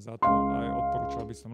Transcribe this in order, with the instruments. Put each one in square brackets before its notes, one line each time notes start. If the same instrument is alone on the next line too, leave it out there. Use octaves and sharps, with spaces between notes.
[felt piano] C#2 F5 C6